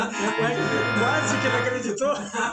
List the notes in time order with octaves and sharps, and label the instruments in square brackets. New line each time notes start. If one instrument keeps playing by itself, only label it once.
[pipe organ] E4 F4 G#4 A5 A#5
A2 C3 F4 D#5 F5 A6